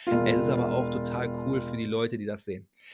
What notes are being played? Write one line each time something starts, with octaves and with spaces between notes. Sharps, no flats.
E1 F4